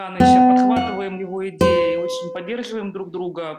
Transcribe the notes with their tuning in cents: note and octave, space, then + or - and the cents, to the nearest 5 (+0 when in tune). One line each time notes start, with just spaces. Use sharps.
B3 +35
F#5 -20
C5 -35